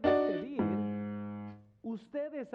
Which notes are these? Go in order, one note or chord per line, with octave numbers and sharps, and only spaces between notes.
D4 D#4 F#4 D5
G#2